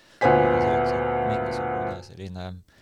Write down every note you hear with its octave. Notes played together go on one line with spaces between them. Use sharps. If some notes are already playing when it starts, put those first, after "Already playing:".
D2 A#2 B3 C5 G#5 B6